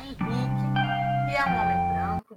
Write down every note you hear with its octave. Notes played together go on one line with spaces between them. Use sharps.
C3 G3 D4
G5
F5
F2 F3 G5